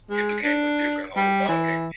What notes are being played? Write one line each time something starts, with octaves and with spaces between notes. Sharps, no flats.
G#3
D4
G3
E3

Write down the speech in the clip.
it became a different whole ballgame.